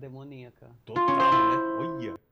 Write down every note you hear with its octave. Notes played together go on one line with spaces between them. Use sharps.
F4
C#4
C5
E4